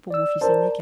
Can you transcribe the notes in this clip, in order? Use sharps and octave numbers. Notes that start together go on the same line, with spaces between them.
D5 E6
A#4 C5 D5 A5